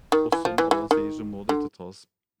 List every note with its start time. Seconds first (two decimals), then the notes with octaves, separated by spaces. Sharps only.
0.12 D#3
0.32 E3
0.45 F3
0.58 E3
0.71 E3
0.91 D#3
1.49 D3